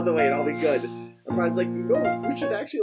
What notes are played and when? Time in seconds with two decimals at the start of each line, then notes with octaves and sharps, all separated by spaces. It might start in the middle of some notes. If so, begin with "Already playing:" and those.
Already playing: A#2 F3
0.18 F5
1.30 A#2 F3
1.94 D#5
2.05 F5
2.23 F5
2.42 C#5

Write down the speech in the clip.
of the way, and I'll be good. And Brian's like, No, you should actually